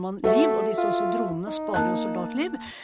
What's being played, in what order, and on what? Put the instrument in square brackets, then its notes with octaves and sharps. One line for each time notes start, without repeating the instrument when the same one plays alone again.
[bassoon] A3 [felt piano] F#4 A4 E5
[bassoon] F4
D#4
[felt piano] A#3 A5 F#6